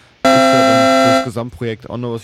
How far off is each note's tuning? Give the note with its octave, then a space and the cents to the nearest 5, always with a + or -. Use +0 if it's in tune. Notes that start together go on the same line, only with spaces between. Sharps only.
C4 +0 E5 +45